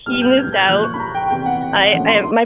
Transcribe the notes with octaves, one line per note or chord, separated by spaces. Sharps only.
A#2 G3 B3 F6
G6
G#6
G6
A#2 F3 A#3 F#6
C#6
B5
A#5
G5
E2 C3 E3 G5
F#5
A2 F3 A#3 C#4 F#5
C6